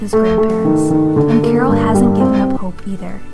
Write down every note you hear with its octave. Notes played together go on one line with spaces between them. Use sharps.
A3
A3
D#3
D#3
D3
A#3
G2
G3
C4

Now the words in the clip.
his grandparents, and Carol hasn't given up hope either.